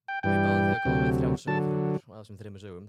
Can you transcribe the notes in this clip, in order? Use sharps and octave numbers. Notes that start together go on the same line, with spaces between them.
G5
G2 E3 G3 G5
D2 C3 F#3
D3 F#3 A5